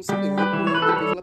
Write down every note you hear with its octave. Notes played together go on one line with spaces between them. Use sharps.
G3 G4
G4 B4
E3
C#5
B4
A4
G4 B4
G3 A4 C#5